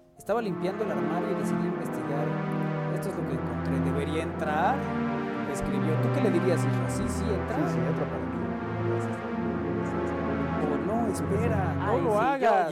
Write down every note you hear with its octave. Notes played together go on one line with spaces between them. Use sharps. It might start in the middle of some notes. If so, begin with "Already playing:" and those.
G#2 F3 A3
D#3 G3 B3
F2 C3 E3
D3 G3 A#3
B2 G3 C4
E2 C3 E3
A2 F3 A#3
E2 C3 F3 A3 C#4
F#2 C#3 E3
D3 F3 A3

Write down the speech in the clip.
Estaba limpiando el armario y decidí investigar Esto es lo que encontré. Debería entrar. Escribió. ¿Tú qué le dirías, Isra? Sí, sí, entra. Sí, sí, entra para que veas hasta dónde llega esa escalera y O no, y descifres el- espera, no Ay, lo sí, hagas.